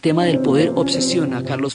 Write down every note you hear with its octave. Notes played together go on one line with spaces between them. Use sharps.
F3 D#4
C#4
C3
C4
F3 A#3
C3 C4
F3 C#4
C3 C4
F3 C4
C3
C3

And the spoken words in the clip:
tema del poder obsesiona a Carlos